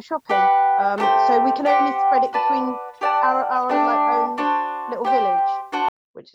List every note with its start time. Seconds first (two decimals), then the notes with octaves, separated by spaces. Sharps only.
0.30 G4 B4 F#5
0.98 A3 D4 G4 C5
1.66 G4 C5 F#5
2.33 F#4 B4 D5 A5
3.01 G4 D5 F#5 A5
3.69 A3 D4 G4 D5
4.38 D4 F#4 C5
5.05 G4 C5 G5
5.72 D4 F#4 C5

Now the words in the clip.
shopping. Um, so we can only spread it between our our like own little village, which